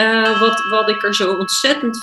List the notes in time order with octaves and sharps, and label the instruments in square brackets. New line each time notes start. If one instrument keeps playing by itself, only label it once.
[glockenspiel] C#6 E6 G#6 E7 F#7 G7